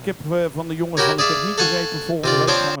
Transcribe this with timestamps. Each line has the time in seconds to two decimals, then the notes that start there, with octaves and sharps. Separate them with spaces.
0.97 E4 F#4 G4 A#4 C#5
1.19 G#4 D5 E5 F5
1.58 A4 F5 F#5 G#5 C#6
2.24 C3 F4 D5
2.48 F3 C4 D4 C5 C#5 D6